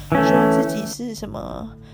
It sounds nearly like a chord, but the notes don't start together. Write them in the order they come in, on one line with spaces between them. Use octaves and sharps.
E3 C#4 A3